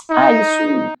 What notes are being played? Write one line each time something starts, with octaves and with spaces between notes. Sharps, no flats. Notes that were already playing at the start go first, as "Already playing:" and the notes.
D#4